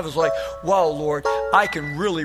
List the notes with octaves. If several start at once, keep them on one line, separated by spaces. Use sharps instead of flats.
C#5 E5
A4 C#5 G#5 A#5 F6
B6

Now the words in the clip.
was like, "Wow, Lord, I can really